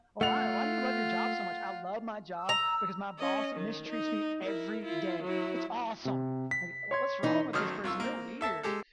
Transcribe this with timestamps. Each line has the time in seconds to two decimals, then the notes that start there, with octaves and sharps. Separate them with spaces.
0.21 A3 F4 F#5 F7
2.36 E6
2.49 A#5
3.19 C#4 D#5
3.55 D#3
3.89 D#4
4.43 E4 A#4
4.84 E4 F4
5.23 F#3 E4
6.05 C3
6.51 B6
6.91 C#5 C6 G#6
7.23 E3 D#4
7.53 A1 D#3 F#3 A3 D#6 F6
7.84 C2 F4 C#6 E6
8.00 A#3 C4
8.41 A4 E5 A5
8.63 G#3 G4 A4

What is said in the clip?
Well, why? Why do you love your job so much? I love my job because my boss mistreats me every day. It's awesome. Like, what's wrong with this person? They're weird.